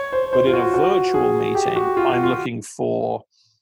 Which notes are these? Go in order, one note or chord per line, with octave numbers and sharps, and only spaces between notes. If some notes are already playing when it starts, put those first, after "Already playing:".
Already playing: C#5
C5
C5
F4
F#4
F#4
G#4
G4
F#4
F4
F#4
F4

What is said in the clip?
But in a virtual meeting, I'm looking for